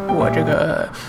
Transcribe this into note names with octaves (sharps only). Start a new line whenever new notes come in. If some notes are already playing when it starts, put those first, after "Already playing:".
Already playing: G3
G5
A#2 E5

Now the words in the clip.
我这个